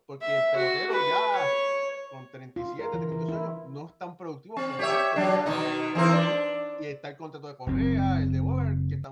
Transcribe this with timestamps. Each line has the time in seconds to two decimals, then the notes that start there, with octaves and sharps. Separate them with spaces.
0.22 E5
0.56 F#4
0.92 B4
1.36 C#5
2.56 F4
2.79 A#4
2.93 E3
3.12 E3
3.29 E4
4.57 C4
4.79 G4 C#5 E5
5.16 F#3 D4
5.46 B2 D#3 D#4
5.95 E3 C4 A#4
6.12 D4
7.67 F#1 C4